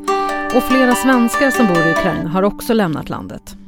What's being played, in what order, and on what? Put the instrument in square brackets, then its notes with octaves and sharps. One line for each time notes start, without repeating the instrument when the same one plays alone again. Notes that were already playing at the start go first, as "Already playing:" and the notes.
[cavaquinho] G4 D6
D5
G4
D5
G4 B5
G4
D5
G4
D5
E4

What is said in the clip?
Och flera svenskar som bor i Ukraina har också lämnat landet.